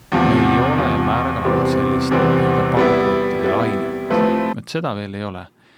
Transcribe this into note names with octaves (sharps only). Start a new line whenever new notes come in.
E2 C3 F3
E2 C3 F3
E2 C3 E3 G3 C4
E2 C3 E3 G3 C4
G3 B3 E4
G3 B3 E4
F3 A3 C4 E4 B4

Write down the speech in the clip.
me ei ole märganud sellist nii-öelda pankrottide lainet, et seda veel ei ole.